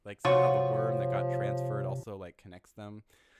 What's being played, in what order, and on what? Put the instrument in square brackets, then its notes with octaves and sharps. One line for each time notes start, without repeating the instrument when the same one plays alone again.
[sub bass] C3 [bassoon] F3 [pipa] F4 F#4 C#6 [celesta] C#5